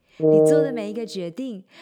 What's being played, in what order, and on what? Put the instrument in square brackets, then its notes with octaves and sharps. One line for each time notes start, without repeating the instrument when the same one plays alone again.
[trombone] D#3